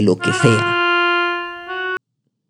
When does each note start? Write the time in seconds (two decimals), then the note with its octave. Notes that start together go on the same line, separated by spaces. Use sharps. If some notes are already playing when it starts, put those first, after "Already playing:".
0.21 F4
0.31 F#4
0.39 F4
1.68 F#4